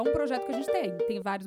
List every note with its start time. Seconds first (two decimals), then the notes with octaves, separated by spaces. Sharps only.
0.05 A#4 D5
0.37 G4
0.53 E5
0.61 D#5
0.68 A#4 D5
0.99 A#4